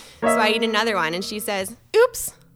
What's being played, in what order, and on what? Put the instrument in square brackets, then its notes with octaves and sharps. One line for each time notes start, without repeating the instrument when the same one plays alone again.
[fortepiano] A#3 C#5 D#5 E5